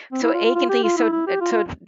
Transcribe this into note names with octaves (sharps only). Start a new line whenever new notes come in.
C4
E4
F4
F4
F4
G4
F4
E4
E4
G4
F4
F4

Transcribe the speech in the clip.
så egentlig så, så